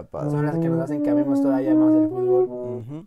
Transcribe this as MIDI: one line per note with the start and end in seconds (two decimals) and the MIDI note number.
0.18 0.50 50
0.51 0.78 52
0.88 1.23 62
1.24 1.58 61
1.64 2.03 63
2.11 2.45 66
2.46 2.74 47